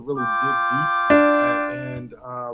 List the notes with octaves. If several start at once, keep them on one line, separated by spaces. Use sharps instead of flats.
F4 G5 D6
D4